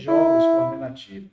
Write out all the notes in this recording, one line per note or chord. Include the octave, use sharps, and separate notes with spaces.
E4